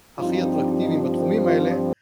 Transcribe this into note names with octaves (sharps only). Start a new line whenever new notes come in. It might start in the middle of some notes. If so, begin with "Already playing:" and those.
G2 F3 C4 D#4 F4
G4
D#4
F4